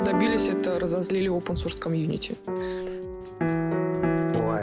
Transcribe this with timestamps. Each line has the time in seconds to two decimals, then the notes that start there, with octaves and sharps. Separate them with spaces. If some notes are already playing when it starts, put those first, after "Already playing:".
Already playing: G3 A3 B3
0.13 D4
0.37 G3
2.47 F#3
3.41 E3
3.71 F#3
4.03 E3
4.34 E3